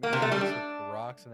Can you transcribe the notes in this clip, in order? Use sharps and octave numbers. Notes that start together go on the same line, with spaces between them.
A#3
C3
A3
G3
D4